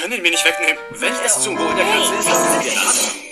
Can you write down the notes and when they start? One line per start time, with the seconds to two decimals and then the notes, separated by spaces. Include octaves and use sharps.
0.34 D5 G5
0.76 A#4
1.03 B4 C#5 E5
1.35 C3
1.55 E2 G#3 E4 F4 C6
2.25 D#3 F3 A3 E4 F4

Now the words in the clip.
kann ihn mir nicht wegnehmen. Wenn es zum Wohl der Katze ist, dann sind wir das.